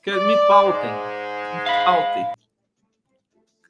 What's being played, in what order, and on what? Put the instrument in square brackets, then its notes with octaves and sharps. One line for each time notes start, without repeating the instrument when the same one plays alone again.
[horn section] D5
G#2 G#3 C5
[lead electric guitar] F5 B5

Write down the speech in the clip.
querem... Me pautem. Me pautem.